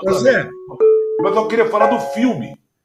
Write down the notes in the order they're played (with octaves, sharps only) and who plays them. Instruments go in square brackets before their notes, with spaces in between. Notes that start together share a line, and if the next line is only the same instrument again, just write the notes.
[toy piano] F#4 C#6
A4
D#4 G4
C5 C#5 F5 F#5 G#5